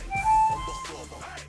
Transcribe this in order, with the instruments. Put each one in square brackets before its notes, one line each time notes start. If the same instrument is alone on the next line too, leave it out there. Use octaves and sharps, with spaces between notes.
[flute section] G5
A5
C6